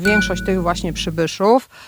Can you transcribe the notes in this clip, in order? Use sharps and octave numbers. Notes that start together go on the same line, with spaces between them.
G#1 A2 F#3 F#6 D7